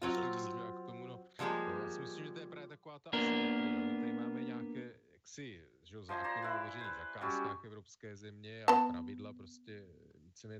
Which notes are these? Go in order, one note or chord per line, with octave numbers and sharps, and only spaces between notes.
F#3 C4 F4
B2 F3 G3 G#3 A#3
A#3 B3 D4 A#4
F3 C5 G#5 A#5
C5 D5 A#5
E4 B4
B4 C5
F#3 G3 C#4
B3 A5